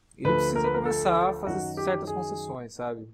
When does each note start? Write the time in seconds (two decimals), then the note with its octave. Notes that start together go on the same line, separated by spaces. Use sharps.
0.25 D2 D3 F3 B4
0.55 A#4
0.64 B4
0.74 A#4
0.85 A4
1.46 F#2 D#3 F#3 F#4
1.77 G4
2.07 G#4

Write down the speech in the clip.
ele precisa começar a fazer certas concessões, sabe?